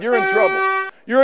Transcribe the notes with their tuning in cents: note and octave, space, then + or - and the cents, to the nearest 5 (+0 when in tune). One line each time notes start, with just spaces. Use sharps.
G4 -35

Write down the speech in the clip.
you're in trouble. You're